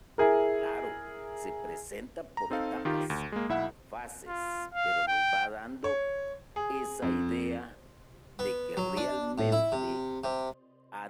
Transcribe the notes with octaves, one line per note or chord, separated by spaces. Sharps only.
E4 G#4 A#4
A#5
C4 D#4 A4 F5
D#3 D#4 F4 G4
D2
G#3 A#3
B1 E4 E5 F#5
F4
F5
G5
C#5
G#4
F2
B3
F#3
D4
A2
E4
C3
C3